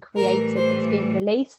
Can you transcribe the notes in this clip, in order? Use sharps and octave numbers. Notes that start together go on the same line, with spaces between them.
A2 E3 G3 A#4
C5